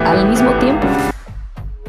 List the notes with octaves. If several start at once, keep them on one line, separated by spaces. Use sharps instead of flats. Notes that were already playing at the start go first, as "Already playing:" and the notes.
Already playing: A2 E3 B3 E4 G4
A2
E3 B3 E4 G4
C#2
C#3 G3 D4 F#4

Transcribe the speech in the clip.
al mismo tiempo.